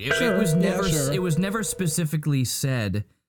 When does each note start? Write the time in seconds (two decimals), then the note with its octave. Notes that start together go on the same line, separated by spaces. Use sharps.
0.11 A#4 B4 E5 G6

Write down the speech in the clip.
It, Sure, it was yeah, never sure. it was never specifically said